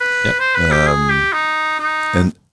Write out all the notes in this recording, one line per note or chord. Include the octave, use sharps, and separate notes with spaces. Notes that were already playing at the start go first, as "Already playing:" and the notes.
Already playing: B4
C5
B4
G4
G#4
G4
D#4
D#4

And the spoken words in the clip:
Ja. Ehm, en